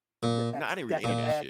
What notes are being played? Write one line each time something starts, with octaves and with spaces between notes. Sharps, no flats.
A#2
A#2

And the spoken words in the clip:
No, I didn't read any of that shit.